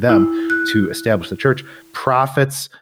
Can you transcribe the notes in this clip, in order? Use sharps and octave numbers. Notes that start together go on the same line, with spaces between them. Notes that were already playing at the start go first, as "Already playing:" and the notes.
E4
F#6